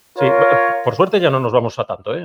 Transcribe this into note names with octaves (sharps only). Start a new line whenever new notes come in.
F4 A#4 C#5